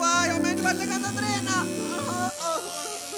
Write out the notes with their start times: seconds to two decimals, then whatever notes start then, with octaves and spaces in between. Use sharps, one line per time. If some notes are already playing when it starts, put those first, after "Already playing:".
Already playing: C4
0.13 G1
0.20 E4
0.28 D4
0.37 G2 C4
0.60 F#3
0.83 A3 B3
1.02 A1 B3
1.15 C4
1.30 A2 E4
1.45 D4
1.54 F#3
1.77 A3 D4
2.00 A1
2.09 B3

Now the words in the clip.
Ai, ao menos vai ter ganda drena.